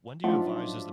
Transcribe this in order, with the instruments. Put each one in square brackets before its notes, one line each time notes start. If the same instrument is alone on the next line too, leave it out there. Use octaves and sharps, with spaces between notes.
[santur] F3 D4 E5 [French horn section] F#3 D#4 [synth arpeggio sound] A3 F4 F#5